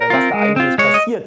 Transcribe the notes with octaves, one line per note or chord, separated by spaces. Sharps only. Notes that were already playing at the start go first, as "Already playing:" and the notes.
Already playing: A#4
C4 F4
G#3
C4 F4
G#3 C#5
D#5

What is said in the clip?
äh, was da eigentlich passiert